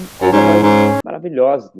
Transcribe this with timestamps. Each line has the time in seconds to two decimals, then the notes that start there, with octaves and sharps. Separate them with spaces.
0.21 F#2
0.32 G#2 C#4
0.62 G#2 C#4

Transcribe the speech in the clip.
coisa mais maravilhosa.